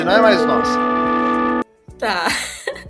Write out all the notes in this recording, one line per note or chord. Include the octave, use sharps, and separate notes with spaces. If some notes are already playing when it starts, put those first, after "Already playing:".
Already playing: A2 E3 B3 D4
D5
E5
D5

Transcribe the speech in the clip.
Ai, não é mais Deus. nossa. Tá.